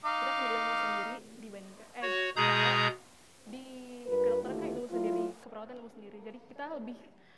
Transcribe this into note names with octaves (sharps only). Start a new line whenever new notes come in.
D#4 F5 D6
F#4 C#5
B2 G#3 G#4 A#5 D#6 G6
G2 F4 A#4 B4
D#2 D3 A3 E4 F4 G4
F#3 A3 E4 F4